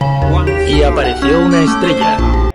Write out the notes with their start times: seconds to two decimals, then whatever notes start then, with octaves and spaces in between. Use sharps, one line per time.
0.01 C#3
0.22 D#2
0.47 G4
0.73 B1
1.04 F#5
1.22 C#4
1.51 D6
1.67 A3
1.84 C5
2.01 A5
2.19 A#1
2.34 A1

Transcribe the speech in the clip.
Y apareció una estrella,